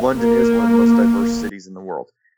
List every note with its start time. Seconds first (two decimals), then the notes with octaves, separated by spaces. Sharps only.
0.17 A#3